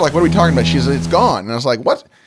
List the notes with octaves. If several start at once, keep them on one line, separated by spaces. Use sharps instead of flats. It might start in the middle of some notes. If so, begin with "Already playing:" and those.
E2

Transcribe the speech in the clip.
Like what are we talking about?" She said, "It's gone," and I was like, "What?"